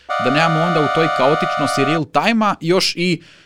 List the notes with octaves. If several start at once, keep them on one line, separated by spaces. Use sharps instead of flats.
D5 D#5 F5 F#5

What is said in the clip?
da nemamo onda u toj kaotičnosti real time još i